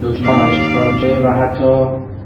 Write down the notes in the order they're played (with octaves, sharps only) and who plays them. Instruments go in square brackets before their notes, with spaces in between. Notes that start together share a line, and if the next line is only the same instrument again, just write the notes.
[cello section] D#2 D5 F5